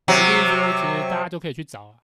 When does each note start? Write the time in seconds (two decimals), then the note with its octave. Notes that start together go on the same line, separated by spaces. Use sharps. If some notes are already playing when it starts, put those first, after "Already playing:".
0.08 C3 F#3